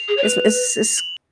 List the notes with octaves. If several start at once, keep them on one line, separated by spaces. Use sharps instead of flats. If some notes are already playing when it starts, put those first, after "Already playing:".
Already playing: F7
G#4
C#5
B4
F#7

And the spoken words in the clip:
es, es, es,